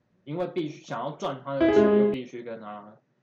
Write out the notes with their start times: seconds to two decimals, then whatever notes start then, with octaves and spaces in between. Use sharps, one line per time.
1.61 E4
1.68 G#4
1.76 G#3